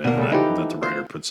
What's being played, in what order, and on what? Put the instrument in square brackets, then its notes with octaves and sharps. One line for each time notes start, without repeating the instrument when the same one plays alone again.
[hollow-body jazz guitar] B2 A#3 [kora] D4
[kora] C#3 G3 A4
[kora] E3 F3 B3 [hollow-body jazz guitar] D#4 G4
[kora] F4 [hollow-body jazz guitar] C5